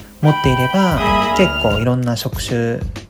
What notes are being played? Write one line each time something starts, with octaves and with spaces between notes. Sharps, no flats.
G5 B5
G3 A#3 G#4 E5 B5 D#6
D2 F6